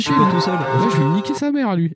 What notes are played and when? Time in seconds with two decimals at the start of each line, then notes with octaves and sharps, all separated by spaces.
0.06 D3
0.24 C3
0.42 A#2
0.60 C3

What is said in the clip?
je suis pas lui. tout seul. Ouais, je vais lui niquer sa mère à lui.